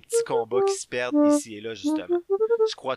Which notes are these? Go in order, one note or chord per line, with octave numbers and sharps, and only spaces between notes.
A#4
A#4
G4
D4
D4
D#4
F4
G4
A4
A#4
A4